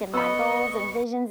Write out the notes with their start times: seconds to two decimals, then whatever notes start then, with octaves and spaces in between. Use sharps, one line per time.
0.14 B3 D#5 B5 C#6 E6